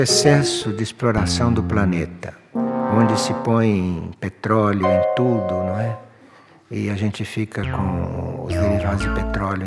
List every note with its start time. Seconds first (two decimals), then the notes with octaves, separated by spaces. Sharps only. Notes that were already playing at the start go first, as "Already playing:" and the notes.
0.08 B2 G#3 F#4 G#4 A4 D#5
0.25 D#2 A3 F#4 D#5 F#5
0.40 F4
0.62 A4
1.17 F2
2.55 E2 C3 A#3
4.83 C5 C#5 D#5 F#5 C6
7.63 E2 C3
8.50 F2 E4 D#5
8.80 F2
9.00 A1 A3 C#4 F6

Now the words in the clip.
excesso de exploração do planeta onde se põe petróleo em tudo, não é? E a gente fica com os derivados de petróleo